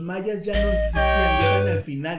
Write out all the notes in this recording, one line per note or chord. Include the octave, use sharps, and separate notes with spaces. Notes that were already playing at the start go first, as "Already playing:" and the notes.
A1 D#5
B1 G4 C#5 D#5 G5
G2 B4